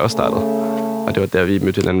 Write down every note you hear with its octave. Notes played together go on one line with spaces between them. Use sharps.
C#3 A3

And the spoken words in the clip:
også startede. Og det var der, vi mødte hinanden,